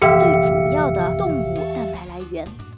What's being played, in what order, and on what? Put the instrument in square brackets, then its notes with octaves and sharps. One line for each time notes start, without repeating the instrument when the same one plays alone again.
[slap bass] F1 A#1 F#2 [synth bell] E3 C#7 [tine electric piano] G4 E5 F5